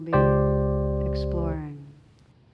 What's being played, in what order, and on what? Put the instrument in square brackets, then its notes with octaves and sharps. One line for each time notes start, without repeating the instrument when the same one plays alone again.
[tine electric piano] C#2 G4 C5 D5